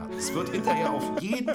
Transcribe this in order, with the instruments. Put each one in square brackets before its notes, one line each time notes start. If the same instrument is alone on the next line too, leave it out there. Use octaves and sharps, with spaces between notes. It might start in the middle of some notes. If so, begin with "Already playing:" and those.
Already playing: [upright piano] A3
F#3
C#4
B2
A3
[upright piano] A3 [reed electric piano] A5
[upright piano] D#4
F#3